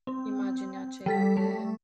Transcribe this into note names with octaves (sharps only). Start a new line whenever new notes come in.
C4
G3 A4 B6
A3